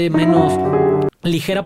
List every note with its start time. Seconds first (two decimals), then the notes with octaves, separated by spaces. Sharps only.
0.14 D#4
0.22 E4
0.29 F4
0.36 F#2 F#4
0.64 D3 G4
0.73 G#4
0.82 G4
0.93 D3 G#4